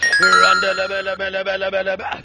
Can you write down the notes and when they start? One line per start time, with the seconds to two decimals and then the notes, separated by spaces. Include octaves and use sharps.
0.03 A#6
0.13 G#6
0.23 F6
0.33 E6
0.42 F6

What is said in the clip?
Randelebelebelebelebe şebelebelebelebe